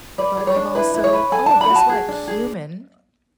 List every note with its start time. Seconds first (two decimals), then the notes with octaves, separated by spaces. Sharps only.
0.18 B4 D5
0.37 G#4
0.47 C#5
0.56 D4
0.75 E4 B4
0.94 E4
1.04 C#5
1.13 B4
1.32 A4 G#5
1.46 D4 A5
1.61 B5
1.70 F#4
1.76 A5
1.89 G#4
2.09 D4
2.28 G#4